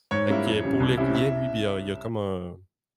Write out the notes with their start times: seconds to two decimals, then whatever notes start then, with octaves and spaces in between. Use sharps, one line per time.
0.11 G#2 C#5
0.28 G3 A#3 E4
0.46 F2
0.63 C#3 G3
0.80 C2
0.97 C3 G3 C#4 E4
1.15 E5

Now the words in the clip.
Fait que pour le client, lui, il, a, a comme un.